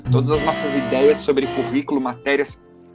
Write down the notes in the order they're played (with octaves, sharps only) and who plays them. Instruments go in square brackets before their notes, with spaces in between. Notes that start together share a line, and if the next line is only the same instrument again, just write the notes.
[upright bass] B2 B3
[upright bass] D2 [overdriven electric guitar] G3 E4
[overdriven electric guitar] B1 F4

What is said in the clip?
todas as nossas ideias sobre currículo, matérias,